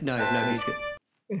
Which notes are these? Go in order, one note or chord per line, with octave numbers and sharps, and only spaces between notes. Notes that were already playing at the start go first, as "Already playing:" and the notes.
C4 B4 C5 E5 A5
D5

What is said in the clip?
no, no biscuit,